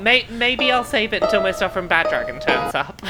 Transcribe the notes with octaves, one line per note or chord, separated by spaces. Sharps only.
D5
D#5 E5
D#5
A#3 G#4 A#4 B4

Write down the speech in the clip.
May, maybe I'll save it until my stuff from Bad Dragon turns up.